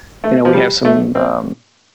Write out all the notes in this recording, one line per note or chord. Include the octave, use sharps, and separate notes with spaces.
A3
F3
G3
A3
C4